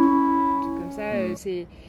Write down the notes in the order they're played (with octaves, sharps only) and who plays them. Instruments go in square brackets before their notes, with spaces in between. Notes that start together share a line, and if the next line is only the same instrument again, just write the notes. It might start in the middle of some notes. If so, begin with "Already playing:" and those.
Already playing: [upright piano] C#4 [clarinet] E4